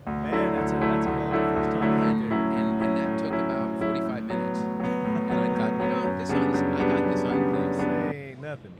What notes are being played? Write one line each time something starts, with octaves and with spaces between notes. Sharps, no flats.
D2
D3 F#3 A3 E4
D2
D3 F#3 A3 E4
D2
D3 F#3 A3 E4
D2
D3 F#3 A3 E4
A2
F#3 C#4 E4
A2
F#3 C#4 E4
A2
F#3 C#4 E4
A2
F#3 C#4 E4
A2
F#3 B3
A2
F#3 B3
A2
F#3 B3
A2
F#3 B3
F#2
C#3 G3 B3 D4
F#2
C#3 G3 B3 D4
F#2
C#3 G3 B3 D4
F#2
C#3 G3 B3 D4